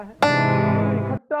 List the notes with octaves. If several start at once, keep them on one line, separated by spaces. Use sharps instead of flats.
G#2 C3 E3 G#3 D4